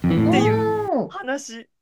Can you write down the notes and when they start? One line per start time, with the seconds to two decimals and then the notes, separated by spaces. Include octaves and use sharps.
0.04 F2
0.10 E3
0.17 A2